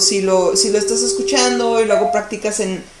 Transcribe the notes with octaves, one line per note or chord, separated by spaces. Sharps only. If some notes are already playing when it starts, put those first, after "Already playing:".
Already playing: G4
E5
F5